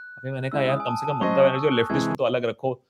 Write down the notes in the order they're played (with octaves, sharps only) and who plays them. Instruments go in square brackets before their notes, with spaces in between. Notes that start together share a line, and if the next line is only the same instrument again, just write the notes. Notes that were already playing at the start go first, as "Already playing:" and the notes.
Already playing: [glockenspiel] F#6
[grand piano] G#3 C#4 E4 [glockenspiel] E6
[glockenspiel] D#6
G#5
A5
A5
[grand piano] F#3 C#4 F#4 C5 D#5 [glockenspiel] C#6
[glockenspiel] D#6
E6
F#6
[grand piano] C3 E3 G#3 [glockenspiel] G#6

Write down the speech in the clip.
अभी मैंने कहा, यार, कम से कम ममता बैनर्जी और लेफ्टिस्ट को तो अलग रखो।